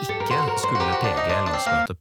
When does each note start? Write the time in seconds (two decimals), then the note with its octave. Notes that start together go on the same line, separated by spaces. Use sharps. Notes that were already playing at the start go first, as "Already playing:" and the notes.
Already playing: G4
0.09 A4
0.20 A#4
0.30 F#4 C5
0.48 A#4
0.63 C5
0.75 F#4
0.80 G4 A#4
0.93 F#4
1.04 D4
1.17 D#4
1.29 D4 C5
1.46 D4
1.54 C4
1.67 A#3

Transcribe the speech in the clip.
ikke skulle prege landsmøtet